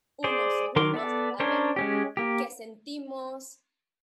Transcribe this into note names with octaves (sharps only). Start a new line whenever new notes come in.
G#4 C5 D5
D#3 F#3 A#4 C6 D6
B3 A4 D5
C#4 D4 A#4 C5 C#5
G#3 C#4 G4
A#3 G4